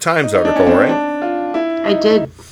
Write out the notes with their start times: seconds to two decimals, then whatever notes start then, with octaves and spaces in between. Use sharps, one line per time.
0.24 D#4
0.35 D#4
0.45 D4
0.56 C#4
0.67 C4
0.78 C#4
0.89 D4
1.22 F4
1.54 E4
1.86 D#4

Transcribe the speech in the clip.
Times article, right? I did.